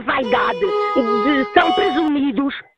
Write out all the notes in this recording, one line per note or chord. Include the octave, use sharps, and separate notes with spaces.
B4
G#4
G#4
F#5 C#6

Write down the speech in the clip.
vaidade, de, são presumidos